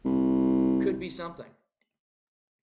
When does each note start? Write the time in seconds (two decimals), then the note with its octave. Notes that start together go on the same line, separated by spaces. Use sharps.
0.05 C2